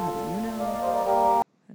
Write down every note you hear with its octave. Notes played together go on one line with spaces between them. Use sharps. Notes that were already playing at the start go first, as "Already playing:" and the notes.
Already playing: F4 A4
A#2
A#2
A#3 D5 F5
D#5
D5 F5
G3 C5 D#5
A#4 D5
A#3 G4 A#4